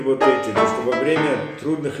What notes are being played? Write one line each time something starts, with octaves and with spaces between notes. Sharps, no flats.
D4 G#4 A#4 D#5
D#2 G3 A3 E5 C#6
E4
D3 D#3